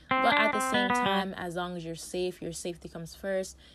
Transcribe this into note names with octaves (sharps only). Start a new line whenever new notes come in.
C4
D4
C4
B3
B3
G3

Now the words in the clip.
But at the same time, as long as you're safe, your safety comes first.